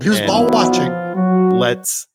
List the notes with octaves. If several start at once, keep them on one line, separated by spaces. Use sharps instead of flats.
B1 B2 E3 F#3 B3 E4
F3 F4
F#3 F#4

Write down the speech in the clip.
he was ball watching. Let's.